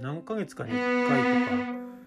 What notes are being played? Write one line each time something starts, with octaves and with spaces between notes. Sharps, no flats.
B3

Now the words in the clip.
何ヶ月かに1回とか